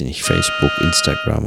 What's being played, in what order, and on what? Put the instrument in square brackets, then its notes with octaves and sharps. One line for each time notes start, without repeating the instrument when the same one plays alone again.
[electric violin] D#5 F6